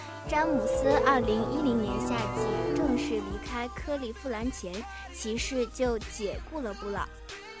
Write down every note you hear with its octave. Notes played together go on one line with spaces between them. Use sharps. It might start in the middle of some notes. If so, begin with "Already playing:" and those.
E4
D3
D5
E3 C5
E3
C5
A2
A4
B3 B4
A2
E3
B2
G3
E2
B2
G3
B2
E3 A4
E3 F4
E3 D4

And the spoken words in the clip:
詹姆斯2010年夏季正式离开克利夫兰前，骑士就解雇了布朗。